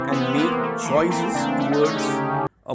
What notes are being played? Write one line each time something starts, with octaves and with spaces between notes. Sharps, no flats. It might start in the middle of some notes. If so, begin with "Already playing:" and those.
Already playing: C3 E3 C4
C3 B3
E3 A#3
A3
E3
A3 C4
C#3 D4
A3 D4
D#4
D3 C#4
G4
D3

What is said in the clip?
and make choices towards a